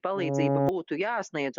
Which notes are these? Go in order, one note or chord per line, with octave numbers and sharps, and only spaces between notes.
C#3